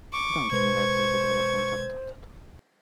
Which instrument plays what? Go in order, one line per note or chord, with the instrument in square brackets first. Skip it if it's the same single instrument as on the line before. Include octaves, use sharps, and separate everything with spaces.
[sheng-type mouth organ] C#6 [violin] D6
[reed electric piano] B2 G#3 B4 [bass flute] C5 [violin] G#6